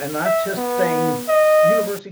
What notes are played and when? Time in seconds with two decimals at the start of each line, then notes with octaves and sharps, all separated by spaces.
0.25 E5
0.57 B3
1.28 D#5